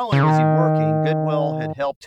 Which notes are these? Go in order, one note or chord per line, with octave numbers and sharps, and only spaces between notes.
C#3
D#3